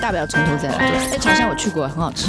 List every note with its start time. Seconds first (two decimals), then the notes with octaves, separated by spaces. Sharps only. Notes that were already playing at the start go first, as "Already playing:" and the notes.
Already playing: G6
0.34 A#3 G6
0.79 C4 A#6
1.26 D#4 G6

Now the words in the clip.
大不了从头再来。对，哎，潮汕我去过，很好吃。